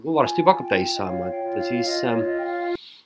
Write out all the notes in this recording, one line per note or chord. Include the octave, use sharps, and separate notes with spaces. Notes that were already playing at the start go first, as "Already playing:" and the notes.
A#5
F4 G#5
F4 G5
D#5
C#5 F5
G5
F4
F5
F4 D#5
C#5
F4 D#5
G5
F5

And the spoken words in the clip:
varsti juba hakkab täis saama, et siis ähm,